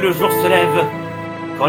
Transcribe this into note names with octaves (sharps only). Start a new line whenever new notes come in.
A4